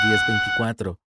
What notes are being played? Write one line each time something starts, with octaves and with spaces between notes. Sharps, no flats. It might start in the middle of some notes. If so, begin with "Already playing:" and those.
Already playing: F#5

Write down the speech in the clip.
10:24.